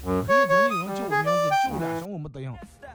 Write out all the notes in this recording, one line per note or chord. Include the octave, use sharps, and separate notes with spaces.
F#2
C#5
C#5
D#6
G3
G#4
D5
G5
D2
E3